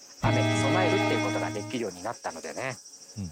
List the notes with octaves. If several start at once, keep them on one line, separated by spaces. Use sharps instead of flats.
A2 A#3 D#4 G4 G#4 E5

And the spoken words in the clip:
雨に備えるっていうことができるようになったのでね。